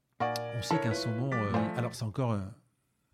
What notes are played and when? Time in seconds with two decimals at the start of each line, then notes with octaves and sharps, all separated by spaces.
0.20 A#2 A#3 D#4 F#4 A#4 D5 G#5
0.71 D3 E4 A4 A#4 C#5
0.91 E4 F4 B4 C#5
1.32 F#3 G#3 G4 D6 A6 B6
1.54 F3 A3 A4 C5 D5 G#5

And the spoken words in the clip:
On sait qu'un saumon, euh, Mm. alors c'est encore,